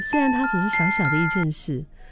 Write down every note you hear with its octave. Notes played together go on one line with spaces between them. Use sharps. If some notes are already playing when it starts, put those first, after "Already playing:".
Already playing: A6
A5
F6
A5 C7
F6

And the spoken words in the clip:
虽然它只是小小的一件事，